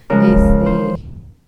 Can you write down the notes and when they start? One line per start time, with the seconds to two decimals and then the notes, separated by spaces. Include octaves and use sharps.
0.10 C#3 F3 G#3 A#4
0.66 C5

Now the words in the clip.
este